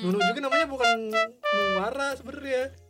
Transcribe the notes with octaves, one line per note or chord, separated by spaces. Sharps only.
F5
E5
F5
E5
D5